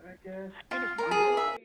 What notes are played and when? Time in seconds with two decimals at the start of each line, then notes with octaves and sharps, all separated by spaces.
0.71 F4
0.98 A#4
1.11 G#4
1.37 E5